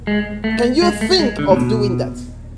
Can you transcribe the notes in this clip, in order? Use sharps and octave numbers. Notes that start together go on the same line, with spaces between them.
G#3
A3
G#3
A3
G#3
D3
A2
B2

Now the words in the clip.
Can you think of doing that?